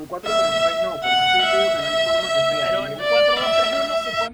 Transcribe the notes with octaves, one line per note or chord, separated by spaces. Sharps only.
E5
F#5
E5
E5
E5
D5
E5
E5